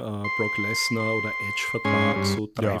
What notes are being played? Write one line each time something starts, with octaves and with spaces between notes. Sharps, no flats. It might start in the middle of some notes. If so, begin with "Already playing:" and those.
C6
C6
G#2 C#4 G#5 C6
G2